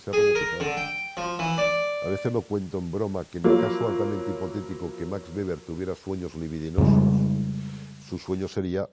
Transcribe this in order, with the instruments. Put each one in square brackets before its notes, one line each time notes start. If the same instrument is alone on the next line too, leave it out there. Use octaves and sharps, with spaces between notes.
[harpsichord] G#4
A#4
D3
G5
F3
E3
D5
[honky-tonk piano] F3 F#3 A#3 E4 F4 A#4
[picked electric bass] F2 C#3 G3 G#3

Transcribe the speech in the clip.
ser robotizada. A veces lo cuento en broma que en el caso altamente hipotético que Max Weber tuviera sueños libidinosos, su sueño sería